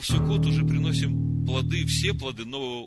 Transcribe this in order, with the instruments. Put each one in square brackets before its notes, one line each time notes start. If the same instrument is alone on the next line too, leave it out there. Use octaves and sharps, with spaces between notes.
[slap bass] D#1 D#2 A#2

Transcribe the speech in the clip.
в Суккот уже приносим плоды, все плоды нового